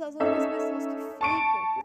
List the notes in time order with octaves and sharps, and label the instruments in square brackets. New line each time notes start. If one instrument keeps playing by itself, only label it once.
[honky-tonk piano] C#4 D#4 A4 E5
A5 C#6 D7